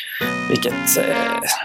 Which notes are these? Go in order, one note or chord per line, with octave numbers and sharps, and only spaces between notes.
D2 B2 F#3 B4 D#5
C#3 F4
A#3